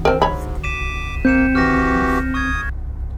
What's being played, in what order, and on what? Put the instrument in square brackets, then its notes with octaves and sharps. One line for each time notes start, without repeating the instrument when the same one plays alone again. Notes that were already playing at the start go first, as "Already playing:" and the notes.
[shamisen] C4 A#4
[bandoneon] G#2 [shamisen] C#5 B5
[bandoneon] D6 [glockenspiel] B6 D#7 E7
[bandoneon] A#3 [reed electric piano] C4 [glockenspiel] G6 C#7 E7
[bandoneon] E3 F#4 G4 [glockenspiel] F6 A#6
[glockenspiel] C#6 G#6 [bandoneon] D#6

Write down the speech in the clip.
música, à dança